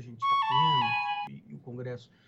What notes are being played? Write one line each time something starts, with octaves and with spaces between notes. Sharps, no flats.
C#6
A5
B5
G#5